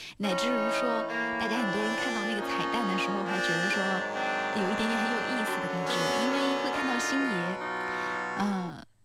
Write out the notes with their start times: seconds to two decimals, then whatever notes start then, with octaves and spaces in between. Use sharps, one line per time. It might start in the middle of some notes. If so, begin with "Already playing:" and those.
0.23 A2 E3 C#4 D#4
1.09 A#3
1.53 C4 D4
1.96 A#2 F3
2.39 C#4 D#4
3.26 C4 D4
3.70 G#2 D#3 F#3
4.13 C4 D4
4.57 C4 D4
5.43 F#2 D3 F#3
5.87 B3 C#4
6.30 B3 C#4
6.73 D#4 F4
7.17 B2 F#3
7.60 D#4 F4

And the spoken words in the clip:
乃至于说，大家很多人看到那个彩蛋的时候，还觉得说有一点点很有意思的感觉，因为会看到星爷，呃。